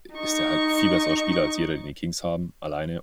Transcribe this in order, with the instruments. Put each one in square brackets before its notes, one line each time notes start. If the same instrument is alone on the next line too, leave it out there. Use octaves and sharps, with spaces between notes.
[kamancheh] D#4 C#6